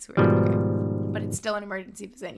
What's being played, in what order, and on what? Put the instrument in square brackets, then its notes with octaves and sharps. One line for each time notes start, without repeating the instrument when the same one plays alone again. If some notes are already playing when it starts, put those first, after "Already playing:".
[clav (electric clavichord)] G#2 B2 D#3 F3 G3